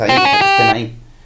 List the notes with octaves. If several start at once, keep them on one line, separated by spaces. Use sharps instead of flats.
C4
F#4
C#4
G#4
G4